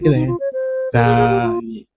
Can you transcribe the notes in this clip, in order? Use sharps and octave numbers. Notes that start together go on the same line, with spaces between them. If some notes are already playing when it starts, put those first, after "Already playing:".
F4
D#4
F4
C#5
C5
A#4
G#4
G#4
G4
F4